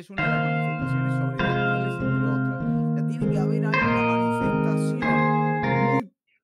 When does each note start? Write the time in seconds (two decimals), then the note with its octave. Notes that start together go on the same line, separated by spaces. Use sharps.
0.18 D#3 A#3 C5 F5
0.79 C3 D#3 C4
1.39 C3 F3 G#3 C5 F5
2.00 C3 G#3 C4
2.60 D#3 A#3
3.21 D#3 G#3 C4
3.74 C5
3.81 A#2 A#3 A#4 D#5
4.41 D#3 G#3 C4
5.02 D#3 A#3 G#4 C5
5.63 C3 G#3 C4 F4 A#4